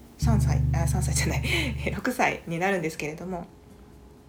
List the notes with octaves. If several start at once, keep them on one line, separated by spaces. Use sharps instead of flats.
D2 B2